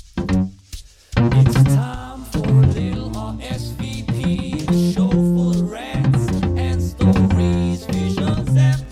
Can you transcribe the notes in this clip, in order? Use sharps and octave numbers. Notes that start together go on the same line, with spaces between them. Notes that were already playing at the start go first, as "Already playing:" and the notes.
F2
F#2
A#2
C3
A#2
C3
C#3
D#3
C#3
C3
F2
F#2
A2
A#2
A2
A#2
F3
F3
D#3
F3
F#3
F3
C#3
C3
A#2
F#2
F2
F#2
F#2
F2
F#2
F#2
A2
A#2
C3